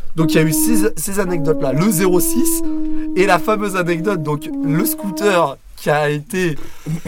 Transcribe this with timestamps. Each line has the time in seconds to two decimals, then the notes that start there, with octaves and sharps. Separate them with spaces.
0.19 D#4
0.50 D#4
1.27 C#4
1.74 D#4
2.19 E4
2.65 D#4
4.51 C#4
4.74 D#4
4.98 D#4
5.20 E4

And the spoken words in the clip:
Donc il y a eu ces, ces anecdotes-là. Le 06 et la fameuse anecdote, donc le scooter qui a été